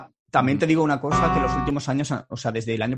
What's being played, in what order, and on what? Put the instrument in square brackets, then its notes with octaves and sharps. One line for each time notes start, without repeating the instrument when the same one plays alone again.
[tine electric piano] A1 C3 B5 [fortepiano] F#3 D6